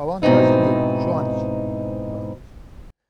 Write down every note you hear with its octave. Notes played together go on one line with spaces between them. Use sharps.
G#2 B2 C4 D#4 E4